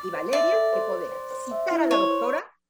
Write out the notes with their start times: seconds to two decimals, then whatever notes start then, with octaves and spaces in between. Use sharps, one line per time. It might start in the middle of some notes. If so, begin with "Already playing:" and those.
Already playing: D5
0.14 C5
0.33 D5 E5
0.52 A4
0.73 C5
0.92 C5
1.12 C5
1.31 C5
1.51 E5
1.71 E4
1.90 C5 C#5
2.11 C5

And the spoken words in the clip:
y Valeria que poder citar a la doctora